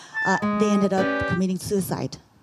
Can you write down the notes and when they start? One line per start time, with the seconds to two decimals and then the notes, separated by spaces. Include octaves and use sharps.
0.15 A5
0.42 G#3 D#5
0.98 C#4 G4 B4 D5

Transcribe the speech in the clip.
Uh, they ended up committing suicide.